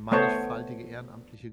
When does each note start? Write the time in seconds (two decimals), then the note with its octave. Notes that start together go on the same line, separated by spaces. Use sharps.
0.12 A3 B3 C5 C#5 A5